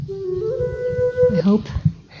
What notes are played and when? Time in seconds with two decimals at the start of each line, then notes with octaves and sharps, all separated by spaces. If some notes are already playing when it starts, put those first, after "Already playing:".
0.08 G4
0.24 F#4
0.41 A4
0.51 C5
0.58 B4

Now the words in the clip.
I hope.